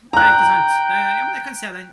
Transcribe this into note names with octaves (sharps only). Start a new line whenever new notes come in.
G5 A#5 F#6